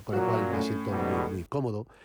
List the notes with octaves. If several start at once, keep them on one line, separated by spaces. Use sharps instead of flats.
A#2 F#3 F#4
A2 C#4
G#2 B2 G3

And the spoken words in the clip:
con el cual me siento muy, muy cómodo.